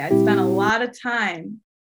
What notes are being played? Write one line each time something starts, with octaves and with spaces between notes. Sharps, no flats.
A#2 G3 C4 E4 G4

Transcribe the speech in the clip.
I spent a lot of time